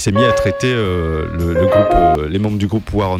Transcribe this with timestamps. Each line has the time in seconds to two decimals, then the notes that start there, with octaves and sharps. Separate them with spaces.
0.15 C#5
1.55 C5
1.72 D#5
1.90 F4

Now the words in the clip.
s'est mis à traiter euh, le, le groupe, euh, les membres du groupe War on